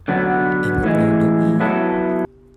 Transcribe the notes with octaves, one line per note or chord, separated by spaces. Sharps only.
D3 F#3 B3
A2 E3 G#3
F#3 B3 E4 A4